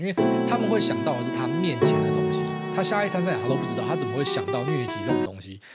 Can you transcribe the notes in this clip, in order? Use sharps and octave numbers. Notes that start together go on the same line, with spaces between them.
B2 F#3 A3 C4 E4
D#3 F#3 A3 F#4
F3 G#3 B3 E4
G4
G4
F#4
E4
F#3 B3 D#4